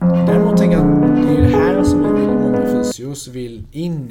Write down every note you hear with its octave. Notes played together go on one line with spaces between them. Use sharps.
F2
G#3
F2
D3
B3
B3
G#4
D4
G#3
B3
B3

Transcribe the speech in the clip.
däremot tänker jag att det är det här som vi vill, många fysios vill in